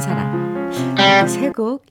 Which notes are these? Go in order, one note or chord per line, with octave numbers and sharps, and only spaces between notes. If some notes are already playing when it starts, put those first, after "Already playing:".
Already playing: C#3
G#3
F3
C#4
C3
G3 G#3
F3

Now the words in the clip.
사랑. 이렇게 세곡